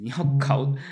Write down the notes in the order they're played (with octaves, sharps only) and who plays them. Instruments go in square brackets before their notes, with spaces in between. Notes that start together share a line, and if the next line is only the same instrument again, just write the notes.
[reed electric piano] C#3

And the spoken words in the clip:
你要搞